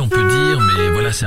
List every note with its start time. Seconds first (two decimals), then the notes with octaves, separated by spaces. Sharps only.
0.11 F#4
0.59 E6
0.77 G#4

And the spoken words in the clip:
on peut dire, mais voilà, c'est